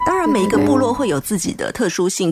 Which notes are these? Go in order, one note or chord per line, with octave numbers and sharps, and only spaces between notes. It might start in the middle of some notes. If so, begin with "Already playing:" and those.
Already playing: B5
G#2 G#3 D4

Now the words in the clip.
当然，每一个部落会有自己的特殊性。